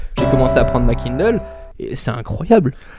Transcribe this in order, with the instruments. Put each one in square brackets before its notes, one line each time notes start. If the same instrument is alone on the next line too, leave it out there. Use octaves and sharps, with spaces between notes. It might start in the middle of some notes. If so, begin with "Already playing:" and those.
[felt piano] C2 [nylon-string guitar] C#4 C#5 D5 [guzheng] E4